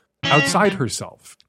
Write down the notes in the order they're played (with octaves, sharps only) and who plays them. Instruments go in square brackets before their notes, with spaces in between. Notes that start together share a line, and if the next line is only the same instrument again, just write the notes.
[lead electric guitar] E3 [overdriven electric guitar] C#4
[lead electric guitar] F3
G3